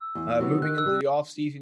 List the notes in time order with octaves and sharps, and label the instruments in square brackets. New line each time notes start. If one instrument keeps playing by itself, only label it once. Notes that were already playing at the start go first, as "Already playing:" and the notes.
Already playing: [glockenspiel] E6
[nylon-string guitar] E2
C3 F#3 B3
[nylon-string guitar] D#3 [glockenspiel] F#6
[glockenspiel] E6
[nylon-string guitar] G3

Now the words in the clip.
uh, moving into the off season.